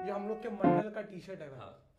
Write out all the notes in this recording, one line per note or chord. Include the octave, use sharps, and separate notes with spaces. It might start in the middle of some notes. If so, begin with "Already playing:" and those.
Already playing: F#4
D3 F3 F4